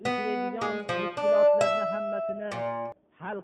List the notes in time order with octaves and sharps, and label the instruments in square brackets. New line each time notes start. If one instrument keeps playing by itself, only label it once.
[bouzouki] B3
G#3
F3
D4
E5
A#2